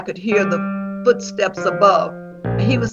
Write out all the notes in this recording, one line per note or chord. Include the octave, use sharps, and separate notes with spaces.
G3
F3
A#1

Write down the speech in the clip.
could hear the footsteps above. And he was